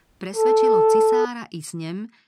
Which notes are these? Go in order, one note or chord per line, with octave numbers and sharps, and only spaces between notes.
A4